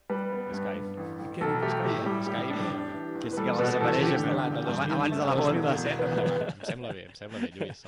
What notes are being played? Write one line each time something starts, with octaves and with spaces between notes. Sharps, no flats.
G3 B4
B3
G2
G2
A1
A1
B1 A4
A3 G4
A2 G4
G3 G4
A2 G4
D4
D4
E3
E2
B4
G3 A4
B2 B4
E2 A4
D3 G4
D3
E1
G2
G2
A3
E1
E1
E1
B3
B3